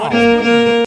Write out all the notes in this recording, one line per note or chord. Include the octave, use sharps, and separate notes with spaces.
A#3 A#4
A#3 A#4